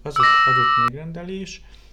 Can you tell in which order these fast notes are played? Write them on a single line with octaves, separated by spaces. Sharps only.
E6 D6 A#6